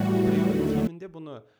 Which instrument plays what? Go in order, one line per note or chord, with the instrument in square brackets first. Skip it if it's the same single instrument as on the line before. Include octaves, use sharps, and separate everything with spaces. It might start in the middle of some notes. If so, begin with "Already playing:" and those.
Already playing: [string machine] A2 E3 G3 F#4
D#2 D3 F#3 A3